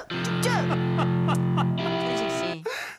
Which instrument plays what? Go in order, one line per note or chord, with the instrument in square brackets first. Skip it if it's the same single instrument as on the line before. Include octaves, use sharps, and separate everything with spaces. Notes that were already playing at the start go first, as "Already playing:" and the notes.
[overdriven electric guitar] C3 F3
E4 G4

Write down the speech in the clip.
쭉쭉쭉. 천식 씨